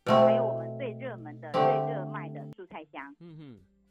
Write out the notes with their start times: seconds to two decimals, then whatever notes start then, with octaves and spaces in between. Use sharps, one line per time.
0.06 B2 A3 C4
1.54 D3 A3 C4 G4